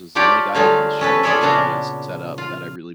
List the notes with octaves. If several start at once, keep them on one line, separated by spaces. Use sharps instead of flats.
D4 F4 G4 C#5 D5 G5
D3 F#3 G3 A3 F4 G#4
C#4 A4 B4
F4 G#4 A4 C#5 D5 E5
A#2 C#3 B3 D4 F#4
F4